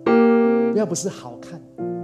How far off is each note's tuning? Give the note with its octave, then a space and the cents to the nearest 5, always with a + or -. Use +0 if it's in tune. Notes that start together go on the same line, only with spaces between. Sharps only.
A#3 +0 G4 +0